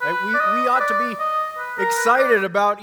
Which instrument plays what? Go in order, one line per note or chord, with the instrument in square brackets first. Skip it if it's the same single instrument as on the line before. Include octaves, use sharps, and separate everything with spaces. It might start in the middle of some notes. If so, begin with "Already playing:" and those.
[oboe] B4
D5
D#5
B4
D5
D#5
B4
A#4
B4
D5